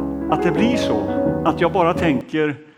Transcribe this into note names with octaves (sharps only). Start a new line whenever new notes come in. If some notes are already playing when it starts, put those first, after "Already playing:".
Already playing: C#2 C#3 E3
E4
F#4
G#4
A4
F#2 C#3 E3 B4
C#5
D#5
C#5
D#4
C#4
B3
C#4
D#2 D#3 F#3 B3
E2 C#3 F#3 C#4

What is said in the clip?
att det blir så att jag bara tänker